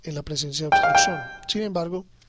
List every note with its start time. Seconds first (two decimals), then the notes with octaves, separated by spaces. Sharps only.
0.72 G5
0.83 F5
0.95 G5